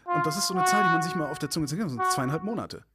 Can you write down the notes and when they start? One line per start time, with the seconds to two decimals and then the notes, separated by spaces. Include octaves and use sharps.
0.08 F4
0.56 F#4
1.99 F#4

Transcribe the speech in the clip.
Und das ist so eine Zahl, die man sich mal auf der Zunge zergeben kann. Zweieinhalb Monate.